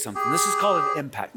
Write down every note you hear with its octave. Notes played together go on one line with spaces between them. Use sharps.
G4 G#4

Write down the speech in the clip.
something. This is called an impact